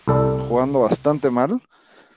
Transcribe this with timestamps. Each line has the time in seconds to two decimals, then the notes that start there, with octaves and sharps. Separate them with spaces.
0.08 C2 A4 D5